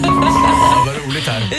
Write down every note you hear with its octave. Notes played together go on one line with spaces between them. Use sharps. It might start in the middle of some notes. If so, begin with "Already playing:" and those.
Already playing: D2 C#3 F#3
C#6
C6
B5
C6
B5
C6
B5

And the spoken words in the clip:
Ja, det var roligt här.